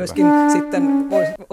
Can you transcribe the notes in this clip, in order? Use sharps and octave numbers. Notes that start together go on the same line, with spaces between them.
D4
C#4
D#5